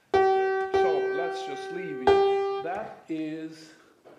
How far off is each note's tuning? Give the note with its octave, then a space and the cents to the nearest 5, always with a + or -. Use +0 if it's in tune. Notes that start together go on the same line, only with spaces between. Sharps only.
G4 -40
G4 -30
G4 +10